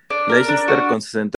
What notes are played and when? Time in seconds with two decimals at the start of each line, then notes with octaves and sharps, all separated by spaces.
0.10 D4
0.29 A#4
0.48 D4
0.68 F#4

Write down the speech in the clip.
Leicester con 60.